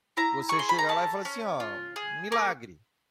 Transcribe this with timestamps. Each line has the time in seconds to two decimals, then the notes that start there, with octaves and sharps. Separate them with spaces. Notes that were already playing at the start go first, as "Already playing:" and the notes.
0.17 E4 A#5
0.49 G#4 C#6
0.59 C6
0.69 B5
0.79 A#5
0.89 A3 A5
1.25 C#4
1.60 F4
1.96 G#4
2.32 A#3